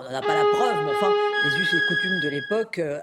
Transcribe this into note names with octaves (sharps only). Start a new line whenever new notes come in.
G#4
G#4
G#6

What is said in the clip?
On n'en a pas la preuve, mais enfin, les us et coutumes de l'époque euh,